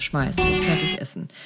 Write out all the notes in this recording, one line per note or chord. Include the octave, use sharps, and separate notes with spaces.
F3
D#2 G3 D4 F#4
F2
G#4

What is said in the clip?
schmeißt, so Fertigessen,